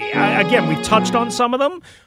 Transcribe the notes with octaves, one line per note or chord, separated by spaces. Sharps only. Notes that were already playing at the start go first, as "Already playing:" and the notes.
Already playing: G#4
D3 F#3 B3 D4
F3 A#3 C#4
A#2 F#3 B3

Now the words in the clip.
again, we've touched on some of them,